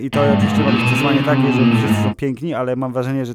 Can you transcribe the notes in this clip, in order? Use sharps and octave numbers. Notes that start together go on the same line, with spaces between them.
A2
G2
G#2
A2
A#2
B2
C3
D3
C#3
C3
B2
A#2
A2
G#2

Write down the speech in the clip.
I to oczywiście ma być przesłanie takie, że wszyscy są piękni, ale mam wrażenie, że